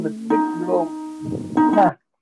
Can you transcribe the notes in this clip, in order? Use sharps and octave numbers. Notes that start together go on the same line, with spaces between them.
D#4
D#4
D#4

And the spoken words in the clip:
Sudah diperbaiki belum? Nah,